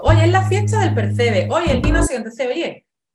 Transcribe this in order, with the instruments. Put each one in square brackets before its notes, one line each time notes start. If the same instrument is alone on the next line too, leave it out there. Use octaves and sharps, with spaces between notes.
[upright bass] G#2
F2 A#3
G1 E4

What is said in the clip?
Oye, es la fiesta del percebe. Oye, el vino se Entonces, oye,